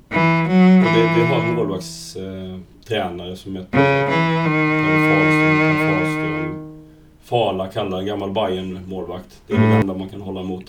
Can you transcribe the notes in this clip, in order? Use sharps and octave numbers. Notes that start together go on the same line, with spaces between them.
E3
F#3
E3
C#3
E3
D#3
A2